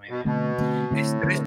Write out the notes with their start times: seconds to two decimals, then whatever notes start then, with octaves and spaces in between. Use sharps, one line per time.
0.09 B2
0.25 B2 D3 A3 C4
0.58 D3 A3 C4
0.90 A2 D3 A3 C4
1.23 D3 A3 C4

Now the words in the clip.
Media. Estrés